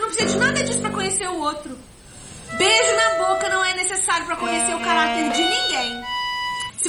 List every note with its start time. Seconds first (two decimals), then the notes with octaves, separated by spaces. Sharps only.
0.20 G1
2.48 E5
4.39 A#3
4.79 A#3
5.33 F#5
6.04 B5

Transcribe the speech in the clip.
não precisa de nada disso para conhecer o outro. Beijo na boca não é necessário para conhecer o caráter de ninguém. Se